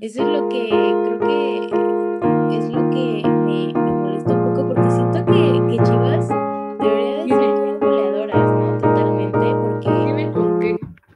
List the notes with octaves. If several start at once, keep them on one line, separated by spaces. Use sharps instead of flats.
G#3 F4 A#4
G#3 F4 A#4
G#3 F4 A#4
G#3 F4 A#4
D#3 A#3 F4
D#3 A#3 F4
D#3 A#3 F4
D#3 A#3 F4
A#2 F3 G#3 F4
A#2 F3 G#3 F4
A#2 F3 G#3 F4
A#2 F3 G#3 F4
G#3 C#4 G#4
G#3 C#4 G#4
G#3 C#4 G#4
G#3 C#4 G#4
A#2 G#3 D#4 A#4
A#2 G#3 D#4 A#4
A#2 G#3 D#4 A#4
A#2 G#3 D#4 A#4
F3 G#3 F4